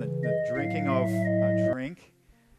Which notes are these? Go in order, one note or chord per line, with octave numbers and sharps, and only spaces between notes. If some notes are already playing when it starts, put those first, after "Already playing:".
Already playing: C#3 E3
D#5
A2 F#3 F5
E5
D#5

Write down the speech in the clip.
the, the drinking of uh, drink